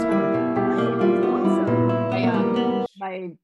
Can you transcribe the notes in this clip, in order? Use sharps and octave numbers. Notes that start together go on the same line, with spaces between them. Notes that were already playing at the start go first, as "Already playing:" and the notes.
Already playing: A#3 E4
G3
B2
B2 G4
A#3
G3 F4
B3 F#4
G3 E4
A#2 B3
E4
B3
A#3
G3
B3